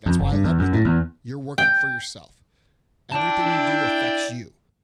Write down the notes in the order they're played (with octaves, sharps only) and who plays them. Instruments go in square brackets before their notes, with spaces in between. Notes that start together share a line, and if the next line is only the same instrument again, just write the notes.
[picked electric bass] F2
F#1
G2
E2
F#2
A2
E2
[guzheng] G5
[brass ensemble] E4 G5 [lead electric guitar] D5 A5